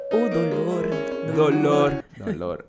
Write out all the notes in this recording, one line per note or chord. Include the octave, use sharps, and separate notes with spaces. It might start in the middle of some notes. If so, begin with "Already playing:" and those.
Already playing: B4 C#5 D#5
D#4 B4
A#3 A#4
G#3 G#4
E4
A#4
C#4 G#4
C#4
C#3 E4
E4 F#4
C#4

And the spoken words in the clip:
Uh, dolor. Dolor, dolor.